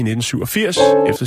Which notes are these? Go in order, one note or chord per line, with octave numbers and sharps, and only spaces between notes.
D3 C#4 A4 C5 C#5 G#5